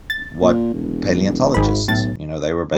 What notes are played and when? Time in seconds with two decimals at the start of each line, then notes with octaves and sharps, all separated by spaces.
0.10 A6
0.42 A#2
0.73 E1
1.54 G#1 G#2 B5
1.88 B1 A2 A6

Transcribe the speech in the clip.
what paleontologists. You know, they were mm-hmm.